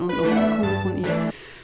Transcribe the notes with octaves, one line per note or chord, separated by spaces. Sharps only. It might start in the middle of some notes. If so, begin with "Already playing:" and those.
B4
E3 A3 D4
F#5
E5
G2 A5
E3 A3 D4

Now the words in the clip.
und noch mit einem Kumpel von ihr.